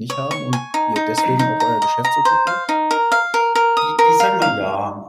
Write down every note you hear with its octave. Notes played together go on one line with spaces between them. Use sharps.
C#5
C#6
G#5
D#4
D#4
D#4
D#4
A#5
D#5
A#5
C5
F5
D#4
A#4
F5
A#4
A#4
D#6
A#4
F5
F5